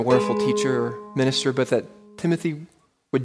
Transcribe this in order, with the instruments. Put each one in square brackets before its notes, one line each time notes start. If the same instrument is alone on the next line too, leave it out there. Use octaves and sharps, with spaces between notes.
[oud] G#3 B4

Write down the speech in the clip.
wonderful teacher or minister, but that Timothy would